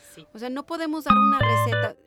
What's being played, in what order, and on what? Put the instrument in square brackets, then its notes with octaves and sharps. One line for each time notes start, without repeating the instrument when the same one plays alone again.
[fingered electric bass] G#3 [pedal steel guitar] D#6
[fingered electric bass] A2 [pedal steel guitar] D5 C6
[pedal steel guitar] B4 D5